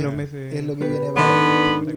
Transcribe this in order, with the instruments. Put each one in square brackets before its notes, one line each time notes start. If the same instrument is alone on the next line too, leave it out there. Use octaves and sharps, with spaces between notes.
[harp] B3 G4 B4
[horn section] D3 B3 B5 [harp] D#3 C#4 D4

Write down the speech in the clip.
los meses. Es lo que viene para adelante. como el